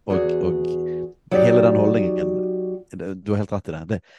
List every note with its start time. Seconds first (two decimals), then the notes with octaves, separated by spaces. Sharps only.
0.10 E2 F#4 G#4
1.31 F#3 D#4 F#4 G4 D5